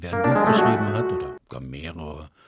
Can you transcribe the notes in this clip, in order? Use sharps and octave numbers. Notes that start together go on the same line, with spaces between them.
A#3
D4
G#3
A3
F#4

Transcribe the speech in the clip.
Wer ein Buch geschrieben hat oder gar mehrere,